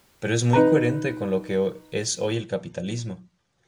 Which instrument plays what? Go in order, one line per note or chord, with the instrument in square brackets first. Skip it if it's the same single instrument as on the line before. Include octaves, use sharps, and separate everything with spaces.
[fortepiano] D#4 B4 A#5